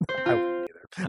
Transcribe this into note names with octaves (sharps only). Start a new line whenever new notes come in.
C5
C4
F4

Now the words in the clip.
I wouldn't either.